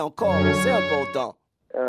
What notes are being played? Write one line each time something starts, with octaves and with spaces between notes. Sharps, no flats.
F#2 D3 F#3 C#4 C#5